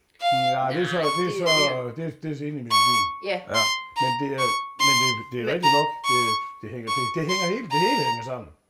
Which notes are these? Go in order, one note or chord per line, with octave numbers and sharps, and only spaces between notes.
F5
C#6
C6
C#6
C6
A#5
C#6
C6
A#5
C#6
C#6
C6
A#5